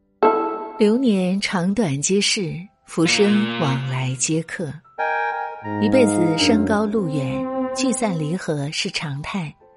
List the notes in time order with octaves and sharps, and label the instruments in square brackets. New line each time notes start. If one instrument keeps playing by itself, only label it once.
[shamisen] E4 A4
[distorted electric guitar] A#3 F4
[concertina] A#4 G5 G#5 [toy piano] D#5
[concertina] A#4
[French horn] G#2 [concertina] A#5
[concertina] D#4 F5
[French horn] F#2 [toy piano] D4 A#4
[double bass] C4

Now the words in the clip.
流年长短皆是，浮生往来皆客。一辈子山高路远，聚散离合是常态，